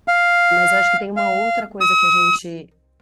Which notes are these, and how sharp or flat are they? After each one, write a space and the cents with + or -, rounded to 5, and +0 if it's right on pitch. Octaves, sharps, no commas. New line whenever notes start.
F5 +0
F5 -20
D#6 +45